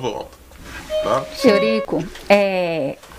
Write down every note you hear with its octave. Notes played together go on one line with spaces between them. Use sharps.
D#5
C#5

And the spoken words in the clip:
volta. Tá? É,